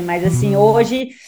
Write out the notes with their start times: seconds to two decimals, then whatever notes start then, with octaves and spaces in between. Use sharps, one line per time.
0.25 E3
0.33 B2
0.42 C#3